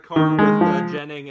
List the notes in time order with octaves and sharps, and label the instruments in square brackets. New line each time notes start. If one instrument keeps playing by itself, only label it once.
[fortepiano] D#3
G#3
F3